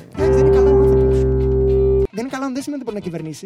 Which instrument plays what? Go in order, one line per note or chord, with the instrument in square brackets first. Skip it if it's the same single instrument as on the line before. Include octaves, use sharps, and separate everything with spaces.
[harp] C2 A3